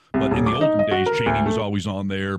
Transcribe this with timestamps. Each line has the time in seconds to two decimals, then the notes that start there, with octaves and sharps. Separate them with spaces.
0.14 C2
0.31 D#1
0.46 D6
0.61 D#4
0.79 D#5
0.91 F#4
1.06 A#4
1.26 D2
1.46 A3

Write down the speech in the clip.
But in the olden days, Cheney was always on there.